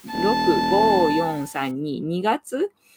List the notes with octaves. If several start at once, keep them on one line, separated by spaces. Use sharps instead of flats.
E1 A5